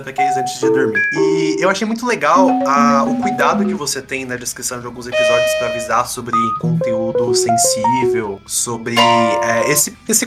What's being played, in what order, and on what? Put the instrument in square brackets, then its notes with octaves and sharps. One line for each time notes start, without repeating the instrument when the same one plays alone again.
[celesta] F#5
E4 A4
G#6 D7
D#4 E4 G4
[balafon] C4
F#5
C#5
A#3
C#5
B3
F#5
B4
G#3
F#4
[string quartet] D#5
[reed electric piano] D#6
E3
C5
B4
F#4
F5
C5
A#5
F#4
[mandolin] F4 D5 A#5 B5